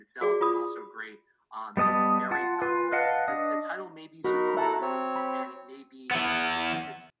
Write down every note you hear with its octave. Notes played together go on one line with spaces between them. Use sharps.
F#4 G#4 D5
F4 B5 D#6
G3 B3 D#5 A5 D#6
F4 F#5 A5
F4 B4
B4 D#5 F5 F#5 A5
D4 D#5
D#4 F#4 A#4 B5
E4 A4 E5 F#5 A5 A#5
C4 C#5
B5
E3 B3